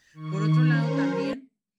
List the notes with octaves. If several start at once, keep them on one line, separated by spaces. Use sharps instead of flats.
D#3 C#6
C#4 A#4 C5